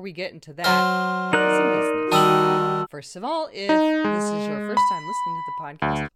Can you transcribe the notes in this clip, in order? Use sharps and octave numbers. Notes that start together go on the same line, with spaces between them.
F#3 C5 C6 F6
D#4 A#4 D5 F#6 F#7
D#3 G3 F#4 D#5 A5 E6 F#7
D#4
G#3
B5
D2